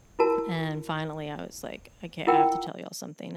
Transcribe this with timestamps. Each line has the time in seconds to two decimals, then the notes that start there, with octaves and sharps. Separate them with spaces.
0.19 E4 F#4 A#4 A5
2.27 E4 F4 A#4 F#5 G5 E6